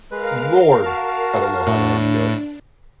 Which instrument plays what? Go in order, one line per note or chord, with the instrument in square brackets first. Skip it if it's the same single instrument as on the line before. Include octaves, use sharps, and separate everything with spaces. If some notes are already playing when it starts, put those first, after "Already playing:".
[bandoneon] G#3 B4 [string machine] A#4 F5
[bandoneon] F#4 A5
[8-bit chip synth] A2 [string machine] D4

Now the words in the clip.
lord i don't know how the hell you do it